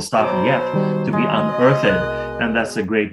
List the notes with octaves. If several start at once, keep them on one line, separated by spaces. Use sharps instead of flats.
B2 F#3 C5 D6
D#3 G3
G#3 D#5
C2 A#4 F#6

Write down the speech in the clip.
stuff yet to be unearthed. And that's a great